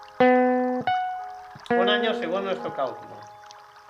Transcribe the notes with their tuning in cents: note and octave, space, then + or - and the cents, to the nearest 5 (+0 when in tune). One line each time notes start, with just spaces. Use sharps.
B3 +30
F#5 -5
A#3 +45